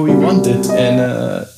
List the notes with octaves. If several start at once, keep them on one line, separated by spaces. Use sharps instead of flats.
C2 B2 G3
D#5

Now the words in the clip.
we wanted. And uh,